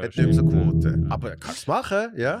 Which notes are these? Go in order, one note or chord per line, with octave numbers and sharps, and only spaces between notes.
E1 D#2 C#3 E3